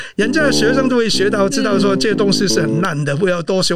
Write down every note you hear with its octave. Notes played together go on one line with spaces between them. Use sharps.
G2
D2
C2
C3
G#1
A2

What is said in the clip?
人家的学生都会学到，知道说这些东西是很烂的，不要多学。